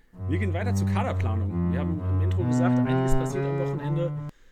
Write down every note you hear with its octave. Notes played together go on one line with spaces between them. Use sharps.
F#2
G2
F#2
F2
F#2
B2
C3
C#3
D3